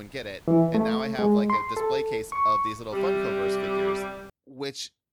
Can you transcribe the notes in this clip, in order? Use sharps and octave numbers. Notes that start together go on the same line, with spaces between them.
E3
A3
G#3
C6
A4
C#6
C3 G3